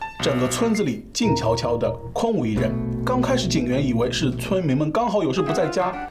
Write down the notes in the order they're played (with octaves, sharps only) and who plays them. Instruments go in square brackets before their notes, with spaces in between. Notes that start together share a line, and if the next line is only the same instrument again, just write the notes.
[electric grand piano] A5
B1
C7
[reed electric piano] D#2 A#2 E4 A#4 A#5
[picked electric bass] A#1 B2 D#3 A3
[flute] G#4
[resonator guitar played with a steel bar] C4 E5 F#5
[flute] F4
[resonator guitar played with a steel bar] F3 F4 [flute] D6
[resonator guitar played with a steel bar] G3 D4 [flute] F#5